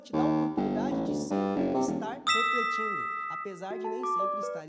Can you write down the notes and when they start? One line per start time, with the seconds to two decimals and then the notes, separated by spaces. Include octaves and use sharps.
0.13 D#2
0.57 G1
0.90 A1
1.07 D2
1.30 G2
1.56 F#1
1.74 C3
1.87 E1
2.27 D#6 E6 B6 E7
3.71 F#4
3.84 A5
4.03 D6
4.20 D5
4.43 B4